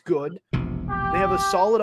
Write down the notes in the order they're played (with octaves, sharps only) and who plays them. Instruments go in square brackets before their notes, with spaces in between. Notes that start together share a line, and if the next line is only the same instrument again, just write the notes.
[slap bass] E1 A#1 C3
[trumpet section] G4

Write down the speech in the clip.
good. They have a solid